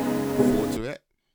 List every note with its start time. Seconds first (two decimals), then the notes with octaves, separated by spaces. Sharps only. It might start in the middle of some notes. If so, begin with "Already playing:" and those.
Already playing: F#2 C#3 G#3 B3 D#4
0.38 C#3 G#3 B3